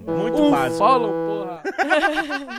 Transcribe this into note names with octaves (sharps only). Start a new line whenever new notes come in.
E3